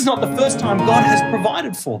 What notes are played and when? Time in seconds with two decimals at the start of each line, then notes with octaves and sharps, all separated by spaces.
0.16 C#3
0.32 A#3
0.47 D#3
0.62 A#2
0.79 D#3 A#5
0.89 G#5
0.94 C#3